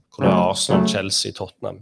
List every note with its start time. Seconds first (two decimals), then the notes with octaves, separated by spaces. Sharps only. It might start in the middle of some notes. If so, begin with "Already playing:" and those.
0.21 C#3 F#3 A3
0.69 C#3 F#3 A3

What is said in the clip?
Kunne være Arsenal, Chelsea, Tottenham.